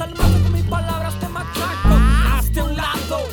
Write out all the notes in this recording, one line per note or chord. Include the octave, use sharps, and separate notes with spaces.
F#1
A1